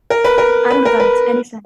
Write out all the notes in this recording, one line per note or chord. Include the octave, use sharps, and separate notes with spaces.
A#4
B4
A#4
B4
A#4
B4